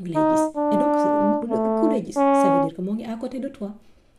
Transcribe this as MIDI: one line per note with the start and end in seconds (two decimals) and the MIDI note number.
0.15 0.45 63
0.57 1.39 62
1.50 1.94 57
2.17 2.63 61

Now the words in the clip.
ngi lay et donc ku lay gis ça veut dire que moo ngi à côté de toi